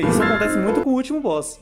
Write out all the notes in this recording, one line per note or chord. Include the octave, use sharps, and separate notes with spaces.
G2 A#2 E3 G3 A3 B3
C6 E6 F6 G#6 A6 C7
C4 D#4
F4 A4 B4